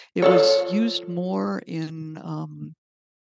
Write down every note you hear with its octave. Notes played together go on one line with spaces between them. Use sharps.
F3 A4 C#5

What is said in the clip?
it was used more in um,